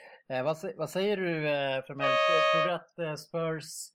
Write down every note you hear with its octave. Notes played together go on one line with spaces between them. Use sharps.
C#5 D#5